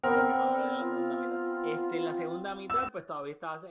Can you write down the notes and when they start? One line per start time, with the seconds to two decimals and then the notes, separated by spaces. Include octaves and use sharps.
0.03 B3 C4 A#4
0.78 F4
2.70 E6